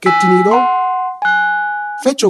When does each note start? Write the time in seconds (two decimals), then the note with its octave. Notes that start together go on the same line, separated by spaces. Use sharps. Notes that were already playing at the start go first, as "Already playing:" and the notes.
0.06 G#5 E6 B6
0.51 F#5 C6
1.22 G#5 F#6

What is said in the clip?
kettiniɗo. Fecco